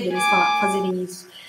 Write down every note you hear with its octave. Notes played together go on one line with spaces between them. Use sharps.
G#5 D6